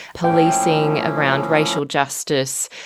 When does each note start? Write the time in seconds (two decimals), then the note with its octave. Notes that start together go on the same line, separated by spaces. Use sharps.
0.24 A2 F3 A#3 C#4 E4 G5